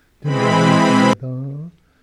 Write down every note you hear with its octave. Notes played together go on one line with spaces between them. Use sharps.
E3 G#3 C4 B5
B5